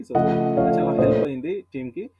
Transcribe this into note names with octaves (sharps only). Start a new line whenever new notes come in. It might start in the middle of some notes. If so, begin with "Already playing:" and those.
C#3 F3 A3 D#5 F#5
C#3 F3 A3 C#5 F5
A#2 A3 C5 D#5